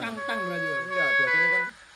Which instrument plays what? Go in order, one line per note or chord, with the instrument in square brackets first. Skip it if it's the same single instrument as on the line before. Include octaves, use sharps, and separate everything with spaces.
[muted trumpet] C#5
C#5
B4